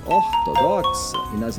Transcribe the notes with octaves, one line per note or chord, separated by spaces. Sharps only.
A5
A#5
C5 F5 A#5
C#6
C6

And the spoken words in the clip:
Ortodoxa e nas